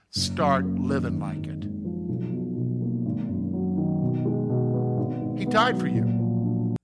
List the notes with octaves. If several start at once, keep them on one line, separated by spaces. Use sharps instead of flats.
F#1
F#2
A#3
D#3
G#1
G#2
G#1
F3
B1
B2
B1
A#3
G#1
F#2
F#3
D#3
B2
G#3
B2
B3
G#1
G#2
B3
F#3
A#2
F3
D4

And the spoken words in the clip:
Start living like it. He died for you.